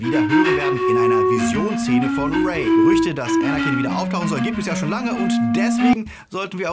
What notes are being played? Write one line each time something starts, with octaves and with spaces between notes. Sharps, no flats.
E4
D#4
D#4
F#4
F#4
F#4
A#3
G#3
A#3
B3
C#4
D#4
F#4
E4
E4
C#4
C#4
F#3
G#3
A#3
G#3
F#3
G#3
A#3
B3
A#3
B3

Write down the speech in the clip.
wieder hören werden in einer Visionsszene von Rey. Gerüchte, dass Anakin wieder auftauchen soll, gibt es ja schon lange und deswegen sollten wir